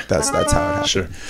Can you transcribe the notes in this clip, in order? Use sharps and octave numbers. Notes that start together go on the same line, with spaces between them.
A3
C#4
G#4
D#5
D4